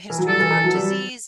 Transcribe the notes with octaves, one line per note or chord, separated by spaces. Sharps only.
E3
F#3
G3 A4
E3
E3
F#3
G3